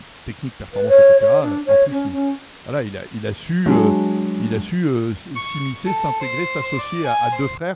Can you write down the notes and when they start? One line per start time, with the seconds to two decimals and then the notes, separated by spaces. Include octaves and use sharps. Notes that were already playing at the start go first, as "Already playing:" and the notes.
0.73 B4
0.88 C#5
1.20 C#5
1.41 D4
1.66 C#5
1.90 C#4
2.12 C#4
3.66 F#3 G#3 D4
5.36 C#6
5.86 A4
6.21 C5
6.63 C5
6.78 D5
7.05 G#5
7.32 C5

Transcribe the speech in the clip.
technique, performance, etc., euh, en plus, il, voilà, il, a, il a su, il a su euh, s'immiscer, s'intégrer, s'associer à, deux frères.